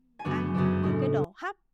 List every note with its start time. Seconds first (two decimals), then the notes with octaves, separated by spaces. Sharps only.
0.19 G#5
0.25 F#2 C#3 F#3 B3 D4 F#5
0.54 F#2 C#3 F#3 B3 D4
0.83 A2 G#3 C#4